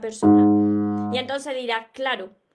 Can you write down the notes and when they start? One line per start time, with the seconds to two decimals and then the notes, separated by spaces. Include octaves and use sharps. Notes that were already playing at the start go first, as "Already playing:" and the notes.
0.23 G#2